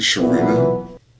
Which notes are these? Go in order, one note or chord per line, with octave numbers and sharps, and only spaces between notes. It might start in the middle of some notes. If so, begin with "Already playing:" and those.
B1 A#2 E3 B3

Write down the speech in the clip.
Sherrena